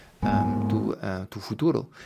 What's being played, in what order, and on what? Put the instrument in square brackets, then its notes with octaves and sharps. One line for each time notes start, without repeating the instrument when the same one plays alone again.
[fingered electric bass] G#2 G#3 A#3 [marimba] B3 G#5